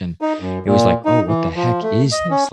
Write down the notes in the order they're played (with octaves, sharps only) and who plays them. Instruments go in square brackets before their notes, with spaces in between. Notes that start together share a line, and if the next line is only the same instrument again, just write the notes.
[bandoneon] D#4
F#2
A#2
D#4
E3
F3
A3
D#5
C#4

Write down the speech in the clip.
And it was like, oh, what the heck is this?